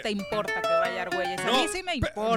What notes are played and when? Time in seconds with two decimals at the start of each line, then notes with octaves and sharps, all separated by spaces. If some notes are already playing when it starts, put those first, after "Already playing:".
0.19 D5
0.32 E3
0.48 A4
0.64 E5
0.85 A#3
1.12 F4
1.25 G5
1.38 F#3
1.54 G#4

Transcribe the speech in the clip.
te importa que vaya Argüelles. A No, mí sí me importa.